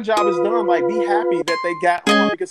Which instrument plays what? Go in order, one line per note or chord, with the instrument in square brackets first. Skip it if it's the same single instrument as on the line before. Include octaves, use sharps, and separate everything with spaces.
[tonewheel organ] F4 B4 [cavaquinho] D#6
[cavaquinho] C6
[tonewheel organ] G#3 C#4 [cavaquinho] G#4 D#5 G#5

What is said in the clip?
job is done. Like be happy that they got on because